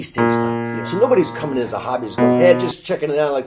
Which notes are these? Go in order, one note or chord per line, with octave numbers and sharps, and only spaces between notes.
A#2
B2